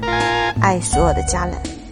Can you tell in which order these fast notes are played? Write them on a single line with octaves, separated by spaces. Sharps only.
A#4 F4 G#5